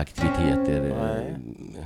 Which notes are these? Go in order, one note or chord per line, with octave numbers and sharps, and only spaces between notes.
C4 C#4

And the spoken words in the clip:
aktiviteter. eh, Nej.